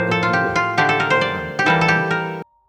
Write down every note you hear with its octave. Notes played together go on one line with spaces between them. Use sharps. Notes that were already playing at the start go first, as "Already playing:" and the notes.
Already playing: A2 F3 A#3 C5
A4
F4
G4
F4
D3 A3 D4 G4
A4
A#4
C5
D5
G4
E3 G3 A#3 A4
A4
G4
A#4